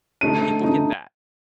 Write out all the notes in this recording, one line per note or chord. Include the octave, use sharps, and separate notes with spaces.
D3 A3 D#4 D#7
D3 A3 D#4